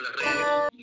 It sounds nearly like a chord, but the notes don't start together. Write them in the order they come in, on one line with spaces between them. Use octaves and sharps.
B4 D5 D4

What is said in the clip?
las redes,